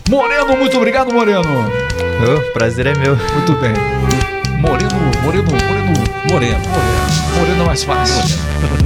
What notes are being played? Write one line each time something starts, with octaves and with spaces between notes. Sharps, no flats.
A#4
C5
A#4
A#4
B4
B4
A#4
A4
G#4
G4
F#4
G#4
G4
G4
G4
F#4
G4
F#4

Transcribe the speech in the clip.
Moreno, muito obrigado, Moreno. Ô, prazer é meu. Muito bem. Moreno, Moreno, Moreno, Moreno. Moreno. Moreno é mais fácil.